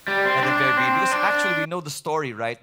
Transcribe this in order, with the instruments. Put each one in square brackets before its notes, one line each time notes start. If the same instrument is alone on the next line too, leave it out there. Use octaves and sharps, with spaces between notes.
[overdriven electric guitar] G3
C4
D4
C4
D4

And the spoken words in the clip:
at the very beginning. Because actually, we know the story, right?